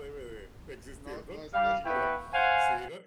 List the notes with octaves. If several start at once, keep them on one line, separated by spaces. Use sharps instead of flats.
G3 F5
B3 E4 B4 G5 C#6
C5 F5 F#5 G#5